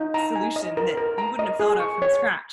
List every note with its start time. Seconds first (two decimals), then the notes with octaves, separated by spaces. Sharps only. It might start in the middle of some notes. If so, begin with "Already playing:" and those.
Already playing: D#4
0.14 A#5
0.36 G#5
0.56 D#5
0.77 A#4
0.97 A#4
1.18 A#5
1.39 D#5
1.60 G#4
1.80 C#6
2.02 C#5